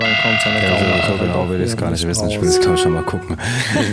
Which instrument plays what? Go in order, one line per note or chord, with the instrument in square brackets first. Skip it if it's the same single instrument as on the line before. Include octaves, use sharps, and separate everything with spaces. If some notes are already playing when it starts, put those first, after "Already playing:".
[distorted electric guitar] E5 F5
[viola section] F#4